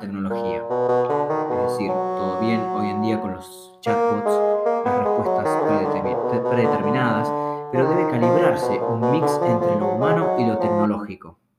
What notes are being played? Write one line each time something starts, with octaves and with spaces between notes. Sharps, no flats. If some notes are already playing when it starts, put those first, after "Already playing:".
A#2
B2
B2
D3
D#3
B2
F#3
A#3
G#3
A#3
B3
G#3
F#3
D#3
D3
D#3
D3
B2
A#2
B2
B2
D3
D3
F3
D#3
F3
B2
A#2
B2
D3
F3
F3
F#3
G#3
F#3
F3